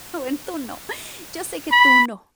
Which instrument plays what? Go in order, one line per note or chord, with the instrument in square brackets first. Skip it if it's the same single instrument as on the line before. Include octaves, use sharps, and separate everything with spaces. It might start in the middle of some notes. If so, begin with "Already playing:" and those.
[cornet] B5